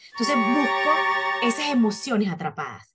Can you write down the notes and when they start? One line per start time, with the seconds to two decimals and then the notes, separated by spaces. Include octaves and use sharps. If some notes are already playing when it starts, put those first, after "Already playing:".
0.18 G4 C#5 A#5 C#6 A6